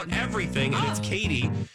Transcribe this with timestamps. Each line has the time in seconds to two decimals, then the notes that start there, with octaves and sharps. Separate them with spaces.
0.12 B1 A#2
0.56 A#2 D3 G#3
0.87 G#2
1.24 F2 G#3
1.41 G2 A#2 D3 F#3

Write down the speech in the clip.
about everything. And it's Oh. Katie.